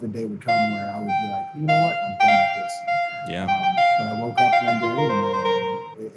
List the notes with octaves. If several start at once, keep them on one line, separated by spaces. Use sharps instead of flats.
F5
G5
F5
G5
F5
F5
G5
G5
F5
G5
F5
F5
F4
A#4
C5
A#4
C5
A#4